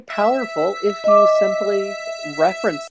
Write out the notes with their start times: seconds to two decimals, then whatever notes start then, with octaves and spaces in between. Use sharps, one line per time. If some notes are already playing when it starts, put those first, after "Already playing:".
0.10 E5
1.04 D#5 D6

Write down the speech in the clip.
powerful if you simply reference